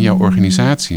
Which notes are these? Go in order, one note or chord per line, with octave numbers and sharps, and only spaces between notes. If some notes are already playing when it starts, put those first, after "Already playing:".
Already playing: F#3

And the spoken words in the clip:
jouw organisatie